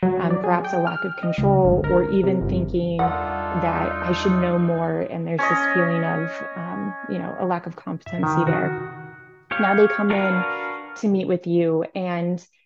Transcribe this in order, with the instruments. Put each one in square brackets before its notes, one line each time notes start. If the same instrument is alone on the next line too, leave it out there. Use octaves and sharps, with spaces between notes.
[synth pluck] F#3
D5
G#4
G5
F6
D#5
C#2
G1
A#4
C3
G1
[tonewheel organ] E2 G3 E5 [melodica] D4 F4 A4 [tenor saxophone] D#4 [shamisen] F#5
[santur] C#4 C#5 D#5
[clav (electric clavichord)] E5
D#3
F#4
[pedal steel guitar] G4 C#5 F5
D4 F#4 A#4 B4 F5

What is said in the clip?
um, perhaps a lack of control or even thinking that i should know more. And there's this feeling of um, you know a lack of competency there. Now they come in to meet with you and